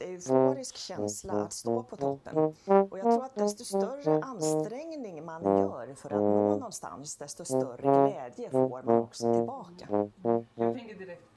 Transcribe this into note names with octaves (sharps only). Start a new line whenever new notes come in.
C3
G#2
G#2
A#2
C#3
D#3
G3
A#3
G#3
G3
D#3
D#3
G2
G#2
C3
C#3
C3
A#2
A#2
G#2
A#2
A#2